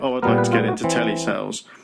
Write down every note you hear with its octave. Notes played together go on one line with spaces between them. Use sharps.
A#2 G3 B3 A#4
B4
F4
F#4
E3 C4